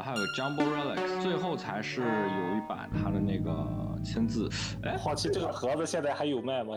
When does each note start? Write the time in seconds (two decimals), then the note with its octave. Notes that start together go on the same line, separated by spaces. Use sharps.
0.16 F6
0.60 D4
0.97 F#3
1.99 D#3
2.92 A1 G2 D#3